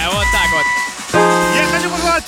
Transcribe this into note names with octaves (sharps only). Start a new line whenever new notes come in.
B5
F3 D#4 G#4 C5